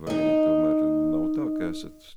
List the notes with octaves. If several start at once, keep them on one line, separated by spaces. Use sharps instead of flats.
D#4 D#5